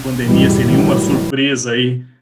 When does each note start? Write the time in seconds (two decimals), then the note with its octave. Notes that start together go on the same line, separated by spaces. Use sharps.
0.23 A1 F2 B2 E3 G3 G#3
0.65 A2 D#3 E3 F#3 G3